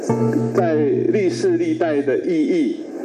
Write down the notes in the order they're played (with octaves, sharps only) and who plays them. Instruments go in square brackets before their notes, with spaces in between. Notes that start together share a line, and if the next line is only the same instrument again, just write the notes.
[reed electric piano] B2 A#3 A4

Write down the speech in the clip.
在历世历代的意义，